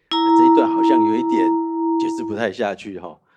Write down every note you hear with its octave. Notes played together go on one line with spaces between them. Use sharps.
E4 A#5